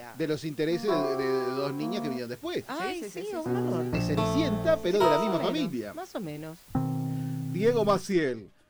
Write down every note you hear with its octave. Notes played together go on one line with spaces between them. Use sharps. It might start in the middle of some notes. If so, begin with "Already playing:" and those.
A#3
F#3 C4 E4 F#4
G4
A#3
B2
A#1 E7
A3
E4 A#4 A#5 D#6
B2 D#3 C4